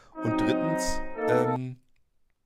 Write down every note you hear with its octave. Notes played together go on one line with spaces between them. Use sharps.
F#3 C4 D#4
A#3 D#4 A4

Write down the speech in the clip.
Und drittens, ähm,